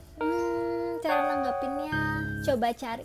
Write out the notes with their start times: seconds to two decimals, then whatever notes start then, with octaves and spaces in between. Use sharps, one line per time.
0.21 A#4
1.09 C#5 F#5 G5 D#6
1.92 C#2 G#2 G6